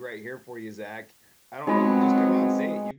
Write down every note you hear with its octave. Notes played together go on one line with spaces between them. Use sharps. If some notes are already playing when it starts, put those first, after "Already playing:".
F#3 G#3 B3 C4 D#4 F4 B5